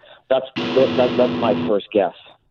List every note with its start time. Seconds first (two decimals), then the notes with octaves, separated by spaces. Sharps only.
0.57 B3 E4 F4 G#4 A#4 C#5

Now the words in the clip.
That's that, that's my first guess.